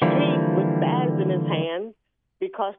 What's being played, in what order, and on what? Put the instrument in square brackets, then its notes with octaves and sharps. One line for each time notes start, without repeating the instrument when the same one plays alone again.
[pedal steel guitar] D3 E3 F3 G3 A#3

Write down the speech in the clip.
street with bags in his hand because